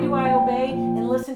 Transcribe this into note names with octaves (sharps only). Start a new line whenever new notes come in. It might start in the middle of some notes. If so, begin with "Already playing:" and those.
Already playing: A#1 A#2 F3
G5
A#2 F3 G5